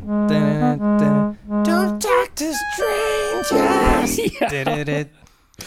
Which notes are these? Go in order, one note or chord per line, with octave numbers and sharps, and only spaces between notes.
G#3
B3
G#3
G#3
B4
G#5
D5 G6
C#2 C4 A4
E1